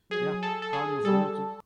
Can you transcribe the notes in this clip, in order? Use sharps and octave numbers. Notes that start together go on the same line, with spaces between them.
F#3 G#4
A4
A4
G#4
G3 A4